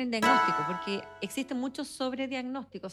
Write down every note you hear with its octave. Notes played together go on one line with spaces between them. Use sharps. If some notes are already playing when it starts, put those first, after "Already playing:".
E4 A4 F#5